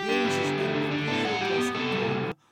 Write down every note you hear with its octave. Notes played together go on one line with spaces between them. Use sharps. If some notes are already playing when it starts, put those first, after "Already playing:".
Already playing: G4
D4
B3
D3
A3
D3
D4
A2 A4
G3 F#5
A2 G4
B3
C3 A4
G3
C3